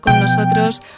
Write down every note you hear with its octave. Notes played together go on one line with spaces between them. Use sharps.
B2 F3 G5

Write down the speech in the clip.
con nosotros